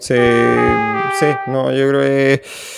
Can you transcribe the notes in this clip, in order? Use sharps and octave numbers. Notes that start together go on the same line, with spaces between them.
G4
G#4
G4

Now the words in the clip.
Sí, sí, no, yo creo que